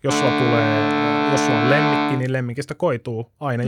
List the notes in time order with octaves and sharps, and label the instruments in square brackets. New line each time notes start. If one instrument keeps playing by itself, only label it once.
[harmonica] D3 A3